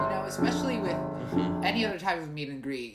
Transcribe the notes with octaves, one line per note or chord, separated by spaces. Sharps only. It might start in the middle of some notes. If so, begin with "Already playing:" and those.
Already playing: G1 C6
F2 D3
G1
F2 D3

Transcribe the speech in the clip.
You know, especially with Mm-hmm. any other type of meet and greet.